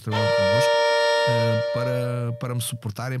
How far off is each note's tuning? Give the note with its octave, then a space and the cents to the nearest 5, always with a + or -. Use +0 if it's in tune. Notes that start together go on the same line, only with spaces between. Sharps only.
A#4 +0 D5 +0